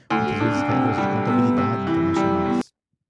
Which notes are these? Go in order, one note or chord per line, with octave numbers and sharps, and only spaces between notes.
D2 E4
F#4
D4 E4
C4
C3 C4
G3
C3 B3
C3
E3
G3
A2 B3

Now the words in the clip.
muitas vezes, regras de contabilidade internacionais.